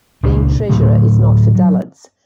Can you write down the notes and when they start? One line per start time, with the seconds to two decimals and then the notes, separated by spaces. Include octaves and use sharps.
0.23 C#2 A#2 A#3 D4
0.69 A2 D3 F#3 A3
1.55 F#3